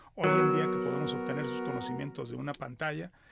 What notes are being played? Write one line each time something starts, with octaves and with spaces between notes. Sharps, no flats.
F#3 B3 F#4 A#4